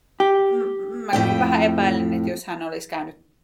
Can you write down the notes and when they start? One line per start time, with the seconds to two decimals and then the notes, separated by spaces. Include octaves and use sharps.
0.20 G4
1.13 F2 A2 G5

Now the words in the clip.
mä kyllä vähän epäilen, että jos hän olisi käynyt